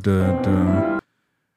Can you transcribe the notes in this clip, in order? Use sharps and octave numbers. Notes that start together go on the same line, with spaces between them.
B2 C4
E2
D4
E2
E4
G3
F4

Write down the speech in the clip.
The, the